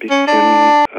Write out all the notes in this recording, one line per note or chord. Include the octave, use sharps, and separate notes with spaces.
C#4
D4